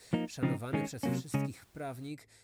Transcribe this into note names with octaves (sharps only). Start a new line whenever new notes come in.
F3 A#3 D#4
C#3 F3 C4 D#4
D#3 G#3 C#4
C3 F#3 A#3 C#4
C#3 G#3 C#4